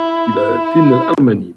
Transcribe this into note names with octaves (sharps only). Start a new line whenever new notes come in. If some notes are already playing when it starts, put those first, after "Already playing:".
Already playing: E4
E4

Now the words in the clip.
qui la Arménie.